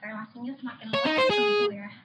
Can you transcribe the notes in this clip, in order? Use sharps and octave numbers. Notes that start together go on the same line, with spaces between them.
C#5
D#4
C5
G#4